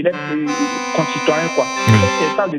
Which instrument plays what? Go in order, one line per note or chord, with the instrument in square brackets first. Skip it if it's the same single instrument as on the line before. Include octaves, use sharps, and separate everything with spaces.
[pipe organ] D3 C5
[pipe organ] B3 [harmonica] C4
[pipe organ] G3 C5 A5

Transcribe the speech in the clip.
leurs euh, concitoyens. Quoi. Oui. C'est ça le